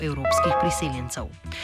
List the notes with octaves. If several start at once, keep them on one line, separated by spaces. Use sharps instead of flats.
E5
C#6
D#6
C5
G#5